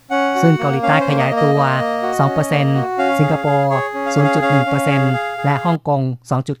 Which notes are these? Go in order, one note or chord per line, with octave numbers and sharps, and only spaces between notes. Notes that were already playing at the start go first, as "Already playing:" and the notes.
C#4 F#5
F#4
A#3
C#4 F5
C5
A#3
D#5
A#3
D#5
A#3
A#3
F#4
C#4
A#3
F#4
C#4 F5
G#4
G#4
G#4 C#5
C#4
F5
G#4
F5
C#4 F5
C#4
G#4
G#4
G#4